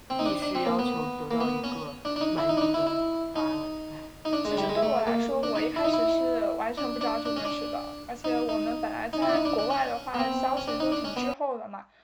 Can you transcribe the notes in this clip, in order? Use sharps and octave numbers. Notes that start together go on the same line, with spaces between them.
C4
D#4
D4
D4
C4
A#3
B3
A#3
B3
C#4
D4
D4
D#4
E4
D#4
D4
D#4
E4
E4
D#4
D#4
D4
G#3
G3
G#3
A3
A#3
D4
D#4
E4
D#4
E4
D4
D4
D4
C#4
D4
D#4
D#4
D#4
E4
D4
D#4
D4
D4
C#4
B3
C4
C#4
D4
D#4
D4
C#4
B3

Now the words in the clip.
必须要求得到一个满意的答案。唉，其实对我来说，我一开始是完全不知道这件事的，而且我们本来在国外的话，消息就挺滞后的嘛，